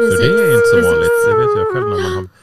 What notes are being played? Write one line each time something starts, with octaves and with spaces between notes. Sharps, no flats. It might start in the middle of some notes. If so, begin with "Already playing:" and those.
Already playing: A#4
A4
G#4
A4
F#4
G#4
F#4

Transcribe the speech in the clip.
Precis, För det är inte så precis. vanligt. Det vet jag själv när man har